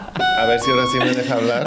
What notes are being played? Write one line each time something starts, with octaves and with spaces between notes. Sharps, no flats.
F#5
C#6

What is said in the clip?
A ver si ahora sí me deja hablar.